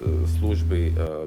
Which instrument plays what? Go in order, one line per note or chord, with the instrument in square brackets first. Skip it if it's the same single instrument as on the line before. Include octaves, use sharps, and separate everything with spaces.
[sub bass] E2